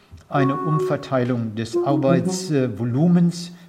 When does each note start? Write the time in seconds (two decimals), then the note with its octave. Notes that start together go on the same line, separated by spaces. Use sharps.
0.37 F#4
1.73 F4
1.90 D#4
2.07 F3
2.24 F#3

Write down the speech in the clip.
eine Umverteilung des Arbeitsvolumens